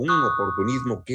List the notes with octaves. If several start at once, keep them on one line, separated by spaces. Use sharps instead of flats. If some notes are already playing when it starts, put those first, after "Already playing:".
C#6 D#6 F#6